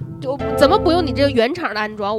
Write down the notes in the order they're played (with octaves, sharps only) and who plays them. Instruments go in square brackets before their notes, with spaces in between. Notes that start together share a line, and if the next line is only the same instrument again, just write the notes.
[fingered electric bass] C3 E3
[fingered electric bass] E2 [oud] C4 A4 E5
[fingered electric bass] C#2 G#2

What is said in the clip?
就怎么不用你这个原厂的安装？